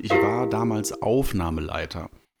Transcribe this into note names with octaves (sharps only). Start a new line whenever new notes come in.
E4 F#4 G4 A#4 F5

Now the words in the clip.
Ich war damals Aufnahmeleiter.